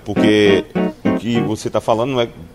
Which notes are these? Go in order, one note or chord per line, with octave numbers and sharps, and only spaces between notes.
F#3 A3 C4 D#4
F#3 A3 C4 D#4
F#3 A3 C4 D#4
F#3 A3 C4 D#4
D3 G3 A#3 F#4